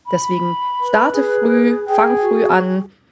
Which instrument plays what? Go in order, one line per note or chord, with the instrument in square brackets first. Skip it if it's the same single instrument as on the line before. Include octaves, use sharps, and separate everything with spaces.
[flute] B5
[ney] B4
[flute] G#4
[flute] G#4 [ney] G5
[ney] F#4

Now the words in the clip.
Deswegen starte früh, fang früh an